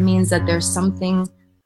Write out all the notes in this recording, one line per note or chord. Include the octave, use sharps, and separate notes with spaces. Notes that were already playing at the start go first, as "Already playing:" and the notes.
Already playing: G#2
F#2